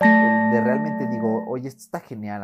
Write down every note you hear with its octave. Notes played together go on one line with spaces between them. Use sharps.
F#3 A3 D5 A5 A#6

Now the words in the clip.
El de realmente digo, oye, esto está genial,